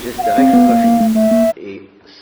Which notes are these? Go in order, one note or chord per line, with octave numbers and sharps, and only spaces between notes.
F#5
F5
C4
B3
A#3
A#3
A3
A3 E5
A#3